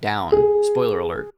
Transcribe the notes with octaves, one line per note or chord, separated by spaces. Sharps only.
G#4